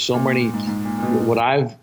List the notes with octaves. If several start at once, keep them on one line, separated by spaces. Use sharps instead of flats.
A#2
A#2
A#2
G#2
G#2
A#2
A#2
B2
G#2
A#2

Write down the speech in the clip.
so many. What I've